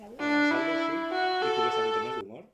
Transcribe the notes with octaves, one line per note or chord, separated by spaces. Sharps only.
D4
E4
F#4
A4
A4